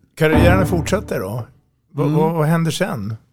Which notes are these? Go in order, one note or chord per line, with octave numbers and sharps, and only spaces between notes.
D#2 A2 D3 B3 D4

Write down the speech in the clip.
Karriären fortsatte då? Vad, Mm. vad, vad hände sen?